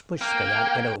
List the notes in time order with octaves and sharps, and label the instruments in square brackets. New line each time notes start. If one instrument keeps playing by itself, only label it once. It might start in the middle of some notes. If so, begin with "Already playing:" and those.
[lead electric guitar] A#3 [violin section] G5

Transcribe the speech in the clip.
Pois, se calhar, era o